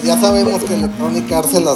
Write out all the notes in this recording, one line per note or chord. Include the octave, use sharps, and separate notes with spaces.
A#3
G#3
A#3
C4
C#4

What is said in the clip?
ya sabemos que Electronic Arts se la